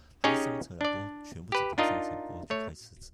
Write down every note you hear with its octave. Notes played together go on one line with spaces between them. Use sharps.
C#4 D#4 G4 G#4 C#5 D#5
D4 D5
G4 B4
D4 D#4 F4 A#4 D#5
A3 C#5